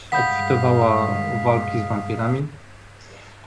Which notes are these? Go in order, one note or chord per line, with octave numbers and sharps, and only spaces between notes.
G2 G#3 F5 F#5 B5 D#6 G6 B6